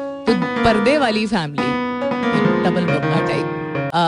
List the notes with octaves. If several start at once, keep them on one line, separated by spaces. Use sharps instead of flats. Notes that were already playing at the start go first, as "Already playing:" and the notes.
Already playing: C#4
B3
B3
A#3
A#3
B3
C#4
B3
A#3
G#3
F3
C#3
D#3
F3
C#3